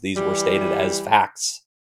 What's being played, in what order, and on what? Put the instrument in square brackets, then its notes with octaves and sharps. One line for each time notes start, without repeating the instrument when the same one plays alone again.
[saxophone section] E3 G3